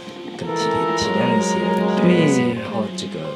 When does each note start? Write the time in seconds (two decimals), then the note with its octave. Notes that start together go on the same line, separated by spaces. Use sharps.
0.46 E3 A4 A#4
0.99 F#3 G#3
2.01 B3